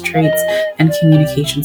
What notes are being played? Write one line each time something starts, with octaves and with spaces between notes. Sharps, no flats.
F5
D#5
D5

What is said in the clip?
traits, and communication